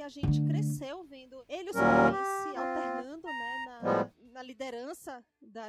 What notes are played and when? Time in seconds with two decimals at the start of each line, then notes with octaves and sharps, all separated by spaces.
0.23 D3 A3
1.75 D#2 A#2 F#3 G3 C#4 A#4
2.11 G4
2.55 C4 F4
3.27 A#5
3.82 A2 F3 G3 G#3 B3